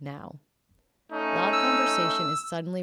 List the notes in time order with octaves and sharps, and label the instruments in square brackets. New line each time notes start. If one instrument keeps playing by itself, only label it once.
[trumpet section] A3 C#4 D#4
[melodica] E6